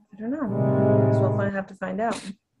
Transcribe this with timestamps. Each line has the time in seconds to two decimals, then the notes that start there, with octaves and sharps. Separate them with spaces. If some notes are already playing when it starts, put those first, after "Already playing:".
0.48 A2 C3 D#3 G3 G#3